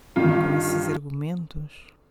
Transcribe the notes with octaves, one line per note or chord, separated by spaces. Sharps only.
G2 D#3 F4